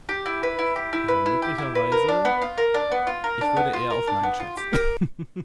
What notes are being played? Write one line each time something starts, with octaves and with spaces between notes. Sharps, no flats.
G4
E4
B4
E4
G4
E4
B4
E4
G4
E4
B4
A#4
D4
B3
F4
A#4
D4
B3
F4
A#4
D4
B3
F4
A#4
D4
B3
F4
G4
A#4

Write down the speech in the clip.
Äh, möglicherweise. Ich würde eher auf Nein schätzen.